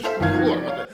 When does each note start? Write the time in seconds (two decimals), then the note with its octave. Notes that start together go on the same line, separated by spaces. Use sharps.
0.03 A4 C5 E5 F5
0.20 G1 D#3 E3 F5 G#6
0.33 F3 D#4 F4 F#4
0.52 D5
0.67 C#5 F5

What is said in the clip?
ж форма-то?